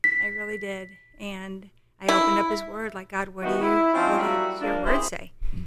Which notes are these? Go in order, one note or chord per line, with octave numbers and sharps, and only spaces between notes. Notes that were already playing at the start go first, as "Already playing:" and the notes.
B6
E4
D#3 E3 F#3 B3 D#4 F#4
E4
F3 C4 C#4 D#4 F4
F#3 G3 A#3 E4 F#4
F3 A#3 D4
C4 E4 G4 G#4 C5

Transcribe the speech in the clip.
I really did. And I opened up His Word, like God, what do you, what does your Word say.